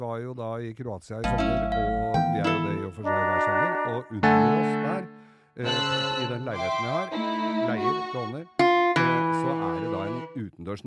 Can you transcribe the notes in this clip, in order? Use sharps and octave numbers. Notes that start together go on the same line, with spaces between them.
G#1 B2 F#3 A3 F5
C#4 E4
F5
D#3 E3 B3 G5
E4 A4
D4 F#4 D#5 A#5
D3 A3 A4 F#5 G#5 A6
C#3 C5 A5 E6 F#6
E5 G5 C6 D6
A3 D#4 E4
F#4 C#6
F4
E3